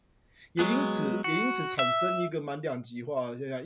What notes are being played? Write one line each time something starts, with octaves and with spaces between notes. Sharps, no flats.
F#3 G#3 B3
F#4
E5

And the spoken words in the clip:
也因此，也因此产生一个蛮两极化的现象。